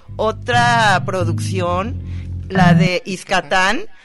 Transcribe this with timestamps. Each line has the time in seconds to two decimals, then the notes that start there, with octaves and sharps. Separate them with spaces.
0.08 G1
0.53 A#2 C#3 F#3
1.20 G#2 D#3 A#3
1.67 F1 F#2
2.55 F#2 B2 E3 F#3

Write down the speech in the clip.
otra producción, la de Iscatán.